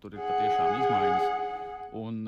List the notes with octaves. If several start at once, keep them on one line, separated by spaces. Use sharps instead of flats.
G#4 F#5